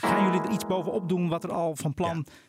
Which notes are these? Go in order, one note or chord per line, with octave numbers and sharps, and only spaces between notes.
E3 F#3 G#3 A#3 E4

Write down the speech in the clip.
Gaan jullie er iets bovenop doen wat er al van plan ja.